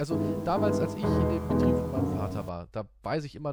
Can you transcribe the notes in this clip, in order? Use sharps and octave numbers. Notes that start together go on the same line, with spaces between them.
G2 D#3 G#3 B3 E4
G2 D#3 G#3 B3 E4
E2 B2 G#3 B3 D#4
E2 B2 G#3 B3 D#4
F#2 D3 F#3 A#3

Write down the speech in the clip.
Also, damals, als ich in dem Betrieb von meinem Vater war, da weiß ich immer